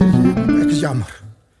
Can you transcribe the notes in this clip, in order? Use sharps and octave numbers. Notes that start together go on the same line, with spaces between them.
F#3
B2
C4
A3
D4